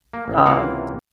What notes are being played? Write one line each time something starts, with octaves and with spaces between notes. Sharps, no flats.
A#3
A1
C#2 C3 E3 A#3 F5 F#5